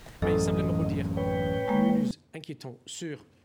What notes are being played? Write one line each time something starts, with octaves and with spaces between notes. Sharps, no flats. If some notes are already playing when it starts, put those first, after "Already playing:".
A1 F#2 E3 A4 D#5
B4 C#5 G5
G#3 A#3